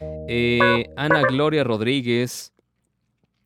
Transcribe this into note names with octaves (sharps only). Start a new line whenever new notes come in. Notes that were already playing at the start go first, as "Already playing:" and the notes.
Already playing: D#2 D#3
B4 C#5
B4 C#5
C5 D5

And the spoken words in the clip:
eh, Ana Gloria Rodríguez,